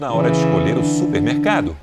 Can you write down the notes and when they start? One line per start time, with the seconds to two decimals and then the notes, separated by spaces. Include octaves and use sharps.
0.12 C#3 E3
0.78 D3